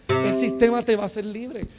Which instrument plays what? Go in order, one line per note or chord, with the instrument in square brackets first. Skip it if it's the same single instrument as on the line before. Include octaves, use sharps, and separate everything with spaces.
[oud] C3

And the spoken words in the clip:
El sistema te va a hacer libre.